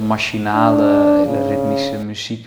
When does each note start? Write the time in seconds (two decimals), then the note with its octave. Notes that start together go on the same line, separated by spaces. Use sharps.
0.55 D4
1.26 C#3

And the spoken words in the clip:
machinale, hele ritmische muziek,